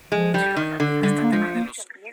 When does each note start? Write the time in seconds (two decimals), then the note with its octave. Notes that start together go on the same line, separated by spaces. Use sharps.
0.12 F3 G#3
0.34 G3
0.56 D#3
0.80 D3
1.02 D3 G3
1.22 A#3
1.33 F3 G#3
1.55 A#3